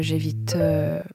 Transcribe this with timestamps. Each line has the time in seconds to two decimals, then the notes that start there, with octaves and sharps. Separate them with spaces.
0.02 A2
0.52 C5
0.60 G2 D5
0.70 G2
0.80 A2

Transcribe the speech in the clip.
j'évite euh,